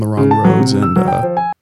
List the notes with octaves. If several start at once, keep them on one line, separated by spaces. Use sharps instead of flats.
C#3
A5
F#3
C3
E6
F#3
G5
F3
G#5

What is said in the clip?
the wrong roads and uh